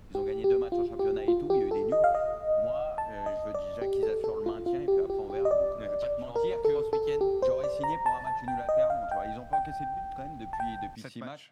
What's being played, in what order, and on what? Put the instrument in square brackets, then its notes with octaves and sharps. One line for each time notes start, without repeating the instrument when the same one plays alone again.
[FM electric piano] G4
G4
F4
G4
F4
G4
A4
D#5
F5
D#5
A5
D#5
D5
G4
A4
A4
F4
F4
G4
G4
G4
D#5
D5
A#4
A4
A4
G4
C5
D5
A#5
A5
A5
G5
D#5
F5
G5
G5
A5
G5